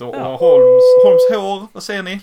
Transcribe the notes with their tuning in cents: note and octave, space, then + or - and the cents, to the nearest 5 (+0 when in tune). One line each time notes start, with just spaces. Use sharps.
B4 +35